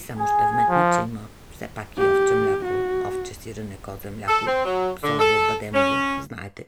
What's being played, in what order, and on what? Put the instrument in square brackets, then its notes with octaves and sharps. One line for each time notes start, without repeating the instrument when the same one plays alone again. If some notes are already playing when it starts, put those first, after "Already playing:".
[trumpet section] G#4 G#5
[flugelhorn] F3
[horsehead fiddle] G4
F#4
[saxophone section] A4
C4
F#3
D3
A4
C#4